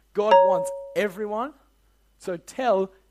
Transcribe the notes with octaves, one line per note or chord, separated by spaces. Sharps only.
C#5 A#5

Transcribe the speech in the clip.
God wants everyone, so tell